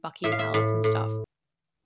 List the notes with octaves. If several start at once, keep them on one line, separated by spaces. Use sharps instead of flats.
A2 E5
F5
E5
A2
A2